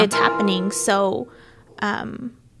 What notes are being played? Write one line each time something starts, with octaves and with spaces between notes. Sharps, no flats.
E3 F4 A#4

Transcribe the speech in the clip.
it's happening. So um,